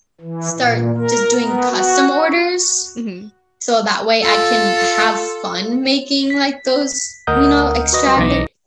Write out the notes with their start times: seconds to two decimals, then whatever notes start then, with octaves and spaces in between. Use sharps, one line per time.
0.20 E3
0.59 A#2
0.98 A#4
1.35 B3
1.69 F#4
4.22 F4 A4
6.30 B6
7.27 D2 A#4 D#5 F#5 D#6 G6
7.93 F#4 B4 D#5
8.17 B1 E3 D#4 D6 A#6